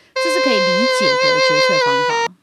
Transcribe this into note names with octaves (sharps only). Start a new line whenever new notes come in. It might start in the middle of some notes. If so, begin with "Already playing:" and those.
C5
B4
A#4